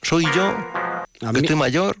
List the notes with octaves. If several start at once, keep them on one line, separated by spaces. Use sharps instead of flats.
F3 A#3 B3 A#4
B2 F3 F#3 G#3